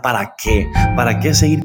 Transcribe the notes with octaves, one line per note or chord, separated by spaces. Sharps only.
D2 A#5
G#2 F3 G5